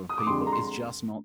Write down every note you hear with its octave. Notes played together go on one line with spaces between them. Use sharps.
D#6
D6
F2 D3 G#3 D4 C6
A#5
C6